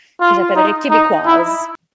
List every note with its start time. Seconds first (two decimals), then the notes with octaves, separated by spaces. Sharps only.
0.20 F4
0.56 D#4
0.91 D#4
1.26 E4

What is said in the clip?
que j'appellerais québécoise.